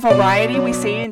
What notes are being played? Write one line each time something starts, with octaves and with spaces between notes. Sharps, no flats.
B2 D5
F#3